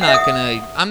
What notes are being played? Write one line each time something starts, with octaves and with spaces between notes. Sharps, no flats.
F#5
E5
D#6